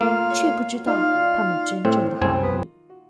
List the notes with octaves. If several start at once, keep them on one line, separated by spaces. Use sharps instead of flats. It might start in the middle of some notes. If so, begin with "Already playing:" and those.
A3 A#3 F4
D#4 F4 D5 F5
A2 A3 C4
C2 F#2 C#3 C4 G#5
B3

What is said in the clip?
却不知道它们真正的含义，